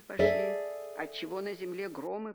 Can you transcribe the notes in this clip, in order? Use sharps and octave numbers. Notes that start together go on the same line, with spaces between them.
G#4 A4 D5 E5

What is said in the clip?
пошли, от чего на земле громы